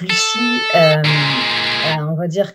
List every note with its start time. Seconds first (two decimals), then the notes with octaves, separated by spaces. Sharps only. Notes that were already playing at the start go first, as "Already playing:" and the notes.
0.10 A4
1.06 A#2 G#3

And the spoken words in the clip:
Lucie, euh, on va dire